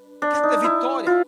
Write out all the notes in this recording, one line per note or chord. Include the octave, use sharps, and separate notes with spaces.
D4
D#4
E4
F4